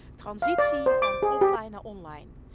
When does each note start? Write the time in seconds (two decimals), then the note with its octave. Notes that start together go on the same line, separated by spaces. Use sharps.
0.42 F5
0.58 D5
0.86 C5
1.02 D6
1.23 G#4
1.41 G4